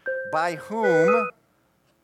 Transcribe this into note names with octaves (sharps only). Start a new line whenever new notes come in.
C5 G6
B4
D#6 E6 D#7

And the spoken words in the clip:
by whom